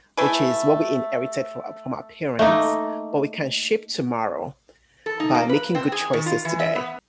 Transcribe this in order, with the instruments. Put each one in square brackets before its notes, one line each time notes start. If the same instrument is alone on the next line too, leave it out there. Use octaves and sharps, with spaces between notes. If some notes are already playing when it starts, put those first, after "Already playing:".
[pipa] A3 E4 G#4 B4
[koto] A3 A#3 D#4
[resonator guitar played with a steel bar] A4
D#4
A#3
B4
C4
G#4
D#3
F4
E3
E5
B3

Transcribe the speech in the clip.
which is what we inherited from, from our parents, but we can shape tomorrow by making good choices today.